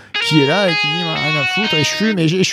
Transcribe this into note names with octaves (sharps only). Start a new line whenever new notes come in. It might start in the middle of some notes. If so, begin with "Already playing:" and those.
G#4
A#4
G#4
F#4
D#4